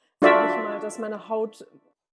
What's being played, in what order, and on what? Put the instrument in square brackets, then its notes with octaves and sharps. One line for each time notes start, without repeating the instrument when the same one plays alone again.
[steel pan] D4 F4 F#4 A4 D5 E5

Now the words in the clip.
sage ich mal, dass meine Haut